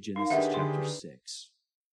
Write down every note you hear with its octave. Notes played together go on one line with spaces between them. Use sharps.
D#4 A#4 F5
D#3 D4 G4 G#4 B4 E5 F#5
D3 C6